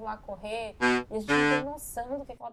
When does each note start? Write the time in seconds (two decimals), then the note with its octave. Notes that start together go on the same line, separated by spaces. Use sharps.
0.82 B2
1.28 D3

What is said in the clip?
lá correr e a gente não tem noção do que aquela